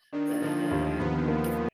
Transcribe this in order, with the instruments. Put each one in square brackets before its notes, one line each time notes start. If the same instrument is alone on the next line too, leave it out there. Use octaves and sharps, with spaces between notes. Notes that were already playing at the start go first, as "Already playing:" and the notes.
[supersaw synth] D#3 [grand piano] D4
[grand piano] D3 [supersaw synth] F3
[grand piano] D#2
[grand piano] D#2 [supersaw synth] B3
[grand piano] A#3